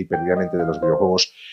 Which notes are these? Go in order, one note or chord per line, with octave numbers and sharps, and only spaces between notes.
G5
D#5
F5
C5